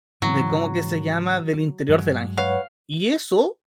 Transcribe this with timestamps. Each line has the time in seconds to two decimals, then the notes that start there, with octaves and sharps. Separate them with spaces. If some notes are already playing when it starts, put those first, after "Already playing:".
0.22 G#2 C#3 E3 F#3
1.89 G2 F#3 G#3
2.37 B4 C#5 F5 F#5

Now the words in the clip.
de cómo que se llama, del interior del ángel. Y eso